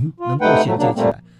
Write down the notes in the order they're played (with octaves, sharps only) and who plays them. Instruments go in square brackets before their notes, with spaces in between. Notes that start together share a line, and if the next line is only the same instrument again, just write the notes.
[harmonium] F4
C3 A3 D#4 B4 F#5 G5
F3 F#3 A3
C#3 F#3 A#3 D4
A#2 G3 A3 A#3 C4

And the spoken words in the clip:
能够衔接起来。